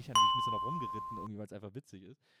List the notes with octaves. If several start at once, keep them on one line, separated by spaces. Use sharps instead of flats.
C6